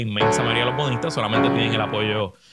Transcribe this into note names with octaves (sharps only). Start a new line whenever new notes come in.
D2 D3 F#3 A4 C#5
C#2 C#3 F#3 C#4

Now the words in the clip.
inmensa mayoría de los bonistas, solamente tienen el apoyo